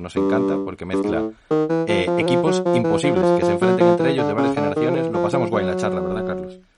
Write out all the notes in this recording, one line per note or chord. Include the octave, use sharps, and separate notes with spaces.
G2
G2
G#2
A2
D#3
E3
F3
F3
E3
F3
F#3
F3
E3
F3
F#3
F3
F3
F#3
F3
E3
D3
C#3
D3
D#3
F3
E3
F3
F3
F#3